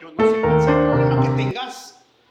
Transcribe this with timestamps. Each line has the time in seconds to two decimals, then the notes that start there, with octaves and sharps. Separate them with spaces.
0.19 A3 A4
0.43 D#2 A#4
0.67 D4 C5
0.92 C3 A#4
1.17 C3